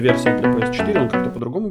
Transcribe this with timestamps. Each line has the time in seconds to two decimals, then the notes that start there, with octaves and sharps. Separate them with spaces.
0.09 B2 C#4 E4
0.26 B3 D#4
0.44 B2 B3
0.62 B3
0.79 F#2 A3
0.96 A3
1.13 F#3 B3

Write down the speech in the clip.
версия для PS4, он как-то по-другому